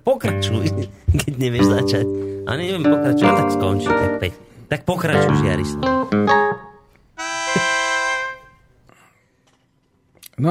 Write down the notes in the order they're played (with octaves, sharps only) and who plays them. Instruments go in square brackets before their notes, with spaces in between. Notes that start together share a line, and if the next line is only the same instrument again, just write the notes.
[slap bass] G2
[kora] G2
D3
G2 A#3 C5
D4 D#4 A#4
[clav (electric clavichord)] G2 D3 F4
D2
C4 C5
G#2
G#4 C#5 A#5
[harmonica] E4 G5
[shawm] C5